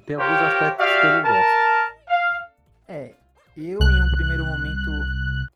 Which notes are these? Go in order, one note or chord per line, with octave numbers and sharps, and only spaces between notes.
F4 G4 A#4 C5 C#5 G5
F#4 G4 D5 E5 F5
A#4 A5
F5
C2 F#6